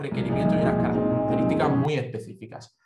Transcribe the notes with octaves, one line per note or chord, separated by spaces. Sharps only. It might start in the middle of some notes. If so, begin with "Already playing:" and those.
C2
A#2 F3 G#3 D#4
C2
A#2 F3 G#3 D#4
A#2
G#3 C4 D#4
A#2
G#3 C4 D#4
F#2
F3 G#3 C#4 G#4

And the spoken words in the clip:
requerimientos y unas características muy específicas.